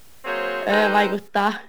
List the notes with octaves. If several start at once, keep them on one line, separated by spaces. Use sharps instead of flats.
F#3 A#3 C4 G#4 C5 C#5
D#4 G4 A4 B4 C5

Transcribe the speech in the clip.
öö, vaikuttaa.